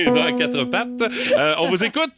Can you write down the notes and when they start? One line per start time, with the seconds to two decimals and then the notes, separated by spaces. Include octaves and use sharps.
0.07 B3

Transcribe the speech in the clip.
Non, à quatre pattes. Euh, on vous écoute.